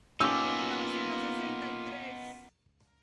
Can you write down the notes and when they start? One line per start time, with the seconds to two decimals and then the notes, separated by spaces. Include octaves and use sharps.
0.20 A#3 B3 C#4 D#4 F4 G4 D6 E6